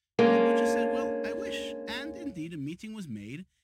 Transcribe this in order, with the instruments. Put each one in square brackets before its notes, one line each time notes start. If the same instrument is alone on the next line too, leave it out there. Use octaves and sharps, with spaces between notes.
[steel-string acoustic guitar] G#3 A#3 C#4 D4